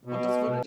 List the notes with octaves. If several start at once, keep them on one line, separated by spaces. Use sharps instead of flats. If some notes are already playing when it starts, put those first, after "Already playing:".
B2